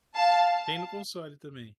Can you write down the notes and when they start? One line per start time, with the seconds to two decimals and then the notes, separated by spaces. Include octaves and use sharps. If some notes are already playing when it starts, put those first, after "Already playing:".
0.16 F5 A5